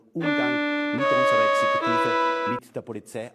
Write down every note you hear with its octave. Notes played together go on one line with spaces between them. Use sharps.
D4
C#5 D#5
E4 B4